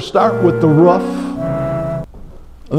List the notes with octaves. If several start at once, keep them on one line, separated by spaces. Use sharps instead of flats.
A#2 G3 A3 A#4
F#3 B3 C#4
C2 C#3 E3 E5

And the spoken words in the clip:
start with the roof, and